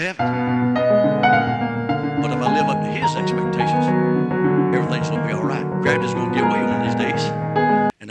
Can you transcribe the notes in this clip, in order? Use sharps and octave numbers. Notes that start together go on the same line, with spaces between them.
B2 F5
B3
B2
B2
B3 D#5
G#3
D3
B3
F#5
A#2 F5
A#2
A#3
A#3
D3 F5
D3
D3
B3
G#3 G#5
D#3
D#3
G#3
D#3 A#5
F#3
A#3
A#3
D#3 G#5
B3
F#3
B3
D3
F#3
D3
D3
D#3
A#3
D#3
A#3
F#3
D3
A#3
F#3
A#2 B4
A#2
F3
B3
G#4
G#3 A#4
B3
A#2
A#2
A#3 G#4
D#3
D#3
D#3
B3 G#4
G#3